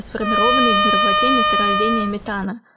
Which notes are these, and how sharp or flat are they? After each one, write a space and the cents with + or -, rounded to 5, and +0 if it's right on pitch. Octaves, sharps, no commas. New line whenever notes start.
D#5 -35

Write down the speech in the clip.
сформированные в мерзлоте месторождения метана,